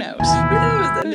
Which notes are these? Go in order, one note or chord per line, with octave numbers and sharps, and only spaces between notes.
D#2 B2 E3 E4 G#5